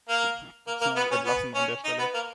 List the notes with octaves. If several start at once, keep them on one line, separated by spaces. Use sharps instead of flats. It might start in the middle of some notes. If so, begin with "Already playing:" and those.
A#3
A#3
A#3
B3
C#4
B3
C#4
D#4
B3
A#3